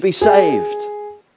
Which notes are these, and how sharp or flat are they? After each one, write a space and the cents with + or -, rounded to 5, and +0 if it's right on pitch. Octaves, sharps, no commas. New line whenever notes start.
G#4 +0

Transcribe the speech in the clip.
be saved.